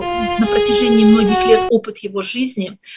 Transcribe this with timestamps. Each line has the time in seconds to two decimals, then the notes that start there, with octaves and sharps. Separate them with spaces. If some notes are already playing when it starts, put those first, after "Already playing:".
Already playing: F4
0.44 G#4
1.28 F#4